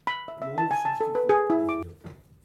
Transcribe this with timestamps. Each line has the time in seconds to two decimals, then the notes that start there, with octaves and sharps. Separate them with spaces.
0.07 B5
0.28 E5
0.42 E5
0.58 A5
0.71 G#5
0.85 A5
1.01 A4
1.15 B4
1.29 G#4
1.50 E4
1.69 D6